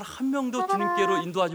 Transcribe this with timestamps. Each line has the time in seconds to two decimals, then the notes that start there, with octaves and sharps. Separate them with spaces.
0.58 F#4
0.68 G4
0.79 F4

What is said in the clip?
한 명도 주님께로 인도하지